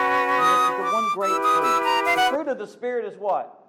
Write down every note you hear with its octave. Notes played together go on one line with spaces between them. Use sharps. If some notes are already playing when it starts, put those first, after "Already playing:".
Already playing: C#4 F#4 B4
D#6
D6
E4 G4 B4 E6
D#6
E6
A#5
F5
F#5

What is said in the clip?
And this is the one great fruit. The fruit of the Spirit is what?